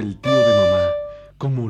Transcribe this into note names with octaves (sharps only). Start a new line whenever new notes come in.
D5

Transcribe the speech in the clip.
el tío de mamá, como